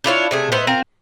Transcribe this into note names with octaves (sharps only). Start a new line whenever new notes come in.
D4 E4 F4 C#5
C3 A3 G#4
B3 D#4 E4 C5
C4 F4 A#4